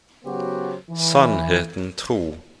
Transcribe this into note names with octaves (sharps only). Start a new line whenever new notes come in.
C#3 F#3 B3 F#4 G4 C5
E3